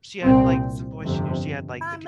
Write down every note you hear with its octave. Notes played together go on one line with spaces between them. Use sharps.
C2 A#2 C4
G1 F2 C3